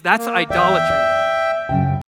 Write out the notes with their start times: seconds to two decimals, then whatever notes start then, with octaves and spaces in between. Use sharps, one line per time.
0.17 A#3
0.50 E2 D5 E5 G5
0.90 D5
1.69 F#2 C#3 G5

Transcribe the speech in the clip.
That's idolatry.